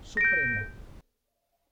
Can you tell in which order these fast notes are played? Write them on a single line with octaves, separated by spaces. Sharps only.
A#6 D7 G6